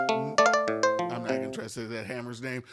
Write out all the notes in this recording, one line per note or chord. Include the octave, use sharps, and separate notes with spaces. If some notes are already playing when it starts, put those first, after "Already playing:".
Already playing: C3 F5
A3
A3 D5
F5
D5
A2
C5
F3
C3